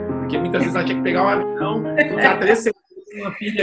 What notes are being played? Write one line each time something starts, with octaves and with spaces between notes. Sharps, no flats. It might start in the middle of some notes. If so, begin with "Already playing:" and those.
Already playing: F2 G#3
C3
F4
C3
C4
G#3
G#4
D#3
D#4
G#3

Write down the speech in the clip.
Porque muitas vezes ela tinha que pegar um avião, ficar três semanas com uma filha